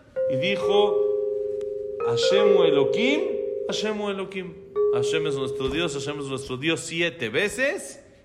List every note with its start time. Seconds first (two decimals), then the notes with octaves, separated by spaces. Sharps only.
0.16 C5
0.62 G#4
0.74 G4
0.87 G#4
2.00 A#4
2.23 C5
2.30 A#4
2.38 G#4
2.46 G4
4.76 G#4